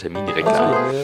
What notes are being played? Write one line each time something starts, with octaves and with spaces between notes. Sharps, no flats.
G3
G#4
A3 G4
B3 F4
G#4 B4 C5